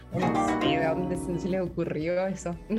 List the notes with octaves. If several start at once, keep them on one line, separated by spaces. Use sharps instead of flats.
A#2 G3 A#3 D#4 F#4 G#4
F4 G4
E4 F#4
D#2 C#3 F#3 D#4 F4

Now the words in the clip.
No sé de dónde se se les ocurrió eso.